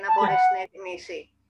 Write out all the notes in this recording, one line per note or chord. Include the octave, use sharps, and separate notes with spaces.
A5
B5
F#5